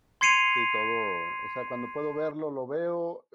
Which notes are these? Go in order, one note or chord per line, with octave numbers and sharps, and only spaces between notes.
C6 G#6 C7 C#7 D#7 F7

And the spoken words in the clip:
Sí, todo, o sea, cuando puedo verlo, lo veo.